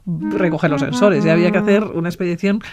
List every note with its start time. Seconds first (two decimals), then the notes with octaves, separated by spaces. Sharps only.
0.20 D#4
0.67 C#4
0.90 B3
1.13 G#3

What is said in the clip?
recoger los sensores. Ya había que hacer una expedición,